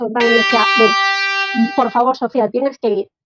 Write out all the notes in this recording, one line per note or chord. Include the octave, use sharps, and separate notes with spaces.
G4
G4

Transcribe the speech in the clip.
O tal. Y me decía, ve, por favor, Sofía, tienes que ir.